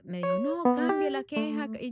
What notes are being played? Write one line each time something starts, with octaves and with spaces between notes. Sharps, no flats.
C#5
B3
G4
A3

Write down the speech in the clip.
me dijo, no, cambia la queja. Y